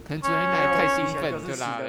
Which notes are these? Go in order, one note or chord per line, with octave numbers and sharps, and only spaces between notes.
C#4